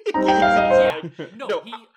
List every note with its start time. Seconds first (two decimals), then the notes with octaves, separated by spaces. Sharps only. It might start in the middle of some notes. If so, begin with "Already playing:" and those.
0.14 G3 C4 D#4 A#5
0.28 G5
0.42 F5
0.57 D#5
0.70 C5